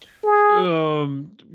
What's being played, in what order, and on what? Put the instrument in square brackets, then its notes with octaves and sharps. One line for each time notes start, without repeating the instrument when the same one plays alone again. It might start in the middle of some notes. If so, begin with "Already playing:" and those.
[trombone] G#4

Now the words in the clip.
Ähm,